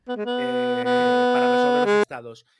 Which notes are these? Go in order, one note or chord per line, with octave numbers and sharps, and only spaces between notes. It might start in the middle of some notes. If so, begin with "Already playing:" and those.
B3
G#3
B3
B3
G#3